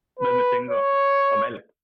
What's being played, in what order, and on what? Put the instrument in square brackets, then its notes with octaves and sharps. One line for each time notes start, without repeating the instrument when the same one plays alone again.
[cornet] B4
C#5